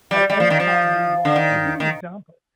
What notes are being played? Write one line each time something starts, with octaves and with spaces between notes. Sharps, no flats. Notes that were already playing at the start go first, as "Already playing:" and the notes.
G3
G3
F3
D#3
F3
D3
D#3
D#3